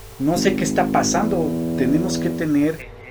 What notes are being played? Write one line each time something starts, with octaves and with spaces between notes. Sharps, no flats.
G#1
E2